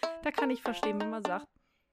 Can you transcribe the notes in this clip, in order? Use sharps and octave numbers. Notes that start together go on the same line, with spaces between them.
E4
A#4
F3
D4
D#4
D4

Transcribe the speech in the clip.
da kann ich verstehen, wenn man sagt,